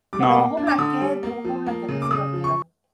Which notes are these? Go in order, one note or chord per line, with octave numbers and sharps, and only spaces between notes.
G3 D6
D#6
A#3 D6
D4
D6
D3 D#6
G3
A#3
F3
A#3
C#3
D6
C#3 D#6
F3
C#6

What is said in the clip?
Pero no. Hugo Blanquet, Hugo Blanquet es divertido.